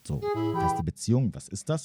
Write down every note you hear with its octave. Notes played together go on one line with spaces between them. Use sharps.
G#4
A2 E4
E3 G4 G5 B5